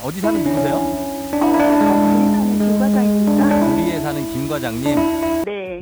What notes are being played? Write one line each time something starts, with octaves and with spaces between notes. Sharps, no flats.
E4
D4
C#4
C#4
D4
E4
E4
D4
E4
G#3
G#3
G#3
D4
C#4
D4
E4
D4
E4
E4